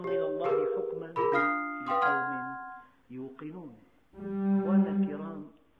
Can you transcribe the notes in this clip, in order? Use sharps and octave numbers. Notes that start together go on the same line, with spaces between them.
G4 C#5
G4 G#4 A#4 B4
F4 G#4 A#4 B5
D4 F4 F5 D#6 F6 C7
B4 F5 G5 C6 D#6
F#5 C6 F6 G#6
G3